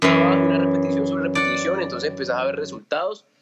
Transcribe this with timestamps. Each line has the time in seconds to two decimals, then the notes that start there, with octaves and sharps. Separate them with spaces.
0.02 F#2 E3
1.35 D5 F#5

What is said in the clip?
trabajo y una repetición sobre repetición, entonces empezás a ver resultados